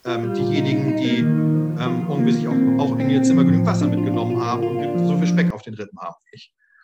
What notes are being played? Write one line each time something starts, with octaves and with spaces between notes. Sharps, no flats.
F4
G3
A#2
D#4
D#4
D#4
A#3
D#3
D#3
F3
F3
F4
D#3
A#3
A#3
C4
A#2
A#2
C4
C4
F3
A2
A2
D4
F4
F4
F4
A#3
F4
D4
F3
F3
F3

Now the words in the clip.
Ähm, diejenigen, die ähm, irgendwie sich auch, auch in ihr Zimmer genügend Wasser mitgenommen haben und so viel Speck auf den Rippen haben wie ich.